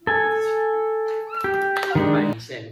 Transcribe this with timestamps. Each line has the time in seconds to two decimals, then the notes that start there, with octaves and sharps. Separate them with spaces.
0.07 A4 G#5
1.44 G4
1.95 D#3 G#3 D4